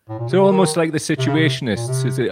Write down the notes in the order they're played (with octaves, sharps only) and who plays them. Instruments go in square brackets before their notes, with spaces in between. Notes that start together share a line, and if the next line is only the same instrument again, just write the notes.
[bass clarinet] A2
A#2
C3
C#3
D#3
C3
C#3
C3
A#2
C3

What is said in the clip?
So almost like the situationists. Is it?